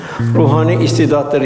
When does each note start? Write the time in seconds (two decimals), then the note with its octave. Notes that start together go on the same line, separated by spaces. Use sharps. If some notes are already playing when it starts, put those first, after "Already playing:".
0.19 A#2